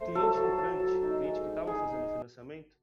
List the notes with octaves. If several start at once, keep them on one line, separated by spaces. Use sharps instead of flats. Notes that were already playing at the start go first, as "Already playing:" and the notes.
Already playing: A3 C5
F#3 A4
F#3
F#3
F#3
D#4
G#3
D#4
D#4 G#4
D#4